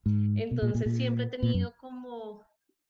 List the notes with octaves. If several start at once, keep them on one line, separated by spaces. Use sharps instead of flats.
G#2
B2
A#2
A#2
A#2
A#2
F#2